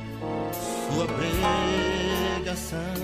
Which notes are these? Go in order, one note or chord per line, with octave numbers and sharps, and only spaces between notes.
D#3 F3
A#3 G#4
C3 A3 D4 A4 C#5
G#2 C4 D#4 G#4
A#4
A#2 F4 G#4 F#5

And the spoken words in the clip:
sua pregação